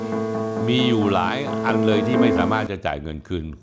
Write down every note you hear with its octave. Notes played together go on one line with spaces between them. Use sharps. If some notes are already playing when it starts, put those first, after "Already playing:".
Already playing: A2 A#3
A2
A2
A2
A2
A2
A2
A2
A2 A3
A2 A#3
A2 A3 C4
A2 A3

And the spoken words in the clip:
มีอยู่หลายอันเลยที่ไม่สามารถจะจ่ายเงินคืน